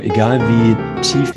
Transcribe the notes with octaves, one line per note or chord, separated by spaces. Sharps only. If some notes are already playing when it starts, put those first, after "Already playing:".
Already playing: G#2 F3 G#3
G#4
D2 C3 E3 A3 A#4
A4
G4
F#4
F4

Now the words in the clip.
egal wie tief